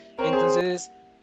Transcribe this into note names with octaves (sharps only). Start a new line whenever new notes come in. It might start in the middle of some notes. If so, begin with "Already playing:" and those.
C4 A#4 C#5
G#4 C5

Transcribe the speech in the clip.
Entonces,